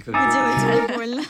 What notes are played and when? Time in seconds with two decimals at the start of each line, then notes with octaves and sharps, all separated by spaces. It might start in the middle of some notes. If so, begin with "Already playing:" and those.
0.14 D#4 E5 G#5 D6 A6
0.57 C3 G3 A#4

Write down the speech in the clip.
как Вы это делаете мне больно.